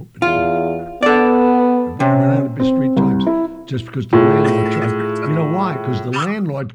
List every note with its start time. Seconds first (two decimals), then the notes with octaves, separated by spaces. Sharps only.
0.22 E2 F4
1.03 B3 A4 D5
2.00 C3 C#4
2.60 C4
2.97 C2
3.27 E4
4.13 A2 F4 G#4